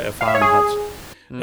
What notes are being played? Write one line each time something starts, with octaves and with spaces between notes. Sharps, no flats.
F5
E5
C#5
G#4